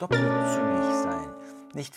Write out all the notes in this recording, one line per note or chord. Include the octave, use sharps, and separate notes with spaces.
B2 A3 C#4 D4 A#4 A6